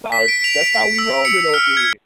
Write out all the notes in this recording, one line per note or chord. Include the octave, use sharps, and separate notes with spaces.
B6
D7
F7
D7
E6
C#7
F6
G#6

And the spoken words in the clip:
how that's how we roll it over here.